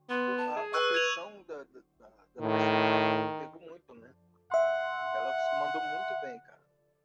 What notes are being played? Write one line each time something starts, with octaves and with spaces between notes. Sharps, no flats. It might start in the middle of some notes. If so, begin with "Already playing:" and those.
B3 C6
A5
G#4
B4 C#6 E6 F#6
G#6 D#7 F7
A2 D#3
E5 F#5 C6